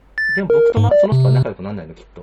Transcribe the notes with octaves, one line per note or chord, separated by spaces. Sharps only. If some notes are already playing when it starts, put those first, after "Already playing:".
A6
A#4
G#2
D5
C3